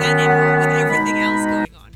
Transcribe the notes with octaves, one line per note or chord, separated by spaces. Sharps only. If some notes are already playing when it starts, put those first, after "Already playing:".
Already playing: F#2 D#3 B3
F#5
B2 G#3 D#4 B5